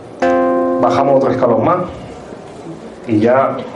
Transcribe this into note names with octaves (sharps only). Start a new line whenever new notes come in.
C4 F4 C5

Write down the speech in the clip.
Bajamos otro escalón más y ya,